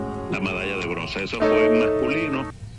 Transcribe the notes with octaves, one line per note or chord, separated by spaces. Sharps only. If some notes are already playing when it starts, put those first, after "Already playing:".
Already playing: A2 G#3 C#4 F#4
A3 D#4 A4 C#5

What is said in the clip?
la, medalla de bronce. Eso fue en masculino.